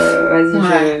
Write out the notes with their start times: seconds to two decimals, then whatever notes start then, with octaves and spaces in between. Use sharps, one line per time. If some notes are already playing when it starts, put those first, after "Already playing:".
Already playing: F6
0.14 E4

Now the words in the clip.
euh, vas-y, Ouais.